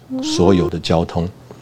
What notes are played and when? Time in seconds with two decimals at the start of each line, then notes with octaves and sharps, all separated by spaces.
0.10 C4
0.23 D#4
0.36 F4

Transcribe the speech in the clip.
所有的交通。